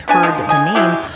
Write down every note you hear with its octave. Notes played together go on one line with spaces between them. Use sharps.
B3 D4 G#5
D#3 F3 G#3
D#5 G#5
F#3 G#3 E4 G4